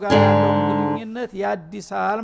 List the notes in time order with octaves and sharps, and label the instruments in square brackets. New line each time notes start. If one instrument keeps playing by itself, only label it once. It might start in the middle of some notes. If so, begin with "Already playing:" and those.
[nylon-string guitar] G#2 D3 G#4